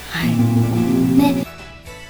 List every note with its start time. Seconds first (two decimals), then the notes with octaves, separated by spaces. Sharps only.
0.23 A#2
0.39 A#2
0.55 A#2
0.71 F3
0.87 C3
1.04 C3
1.20 C#4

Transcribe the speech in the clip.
はい。ね